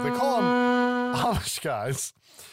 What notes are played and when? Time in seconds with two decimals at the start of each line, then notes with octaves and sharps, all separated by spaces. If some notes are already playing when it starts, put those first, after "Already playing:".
Already playing: B3
0.37 B3